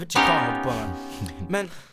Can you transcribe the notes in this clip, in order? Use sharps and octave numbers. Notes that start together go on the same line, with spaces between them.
B3 C#4 D#4 F4 G4 A#4